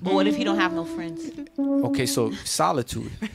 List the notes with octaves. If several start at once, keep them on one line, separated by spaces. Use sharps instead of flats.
D4
E4
C#4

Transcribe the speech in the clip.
But what if you don't have no friends? Okay, so solitude.